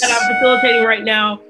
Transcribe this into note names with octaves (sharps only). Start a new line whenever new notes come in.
F#5